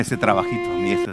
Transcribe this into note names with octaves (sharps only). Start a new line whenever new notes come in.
F4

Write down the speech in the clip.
ese trabajito a mí, eso